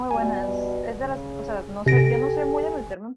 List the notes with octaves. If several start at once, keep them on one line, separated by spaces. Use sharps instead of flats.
B2 G3 G#5
C#3
C3 G4 A4 G#5 A#6 D7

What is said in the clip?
muy buena. Es, es de las, o sea, no soy, yo no soy muy de meterme en